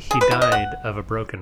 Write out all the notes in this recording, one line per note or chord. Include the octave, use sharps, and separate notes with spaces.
G#4
B4
E4
D#5
F#5